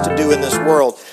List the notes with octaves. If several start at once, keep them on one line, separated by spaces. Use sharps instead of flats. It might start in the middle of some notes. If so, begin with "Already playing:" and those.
Already playing: F2 D3 G3
A4
G4
E3 A3 F4